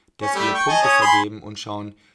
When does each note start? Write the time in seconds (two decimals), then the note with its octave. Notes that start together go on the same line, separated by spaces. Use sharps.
0.22 C#4
0.35 G3 A3
0.54 G5 C#6
0.68 G#4 D#5 A5
0.83 C#4 C#5 D#6
1.01 G#4 B5 C6